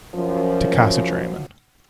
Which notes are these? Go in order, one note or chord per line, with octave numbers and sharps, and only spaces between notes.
F#2 F3